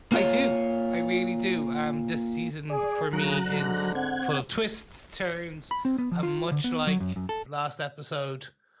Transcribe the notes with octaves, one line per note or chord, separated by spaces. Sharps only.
A#3 F4 C#5
G#4 D5
C#3 F#3 A#5 F#6
G#2 D3
C4 F#5 G#6
B5
C4
B3
F3
F4
D3
B3
F#3
F#2
F#2
A4